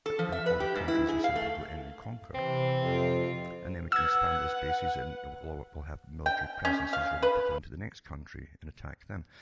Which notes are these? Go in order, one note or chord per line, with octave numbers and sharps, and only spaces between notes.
A4
F3
E5
B4
G4
G#2
E4
G#4
F5
A3
C3 E3 C4
F2 F4
B4 F#5 E6 G#6
G5
C#4
F5
B4